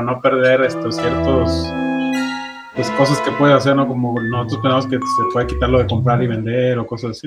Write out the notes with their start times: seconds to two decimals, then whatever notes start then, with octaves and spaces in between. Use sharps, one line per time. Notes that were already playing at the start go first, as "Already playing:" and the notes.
0.62 E3 F4 D5
0.97 E2 E4 D5 E5
1.34 C4
1.64 C4 G#5
2.13 A#5 F6 B6
2.76 A3 F4 B4 E5
3.73 B3
4.17 A6
4.34 A2
4.56 C#6
4.77 C4
5.02 C#6
5.22 F#4
5.43 C#2
5.74 G2
5.93 C3
6.18 F#3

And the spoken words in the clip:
no perder estos ciertos pues cosas que puede hacer, ¿no? Como nosotros pensamos que se puede quitar lo de comprar y vender o cosas así.